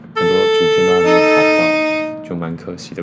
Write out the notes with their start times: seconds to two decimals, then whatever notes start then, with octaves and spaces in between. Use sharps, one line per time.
0.17 A4
1.05 D#4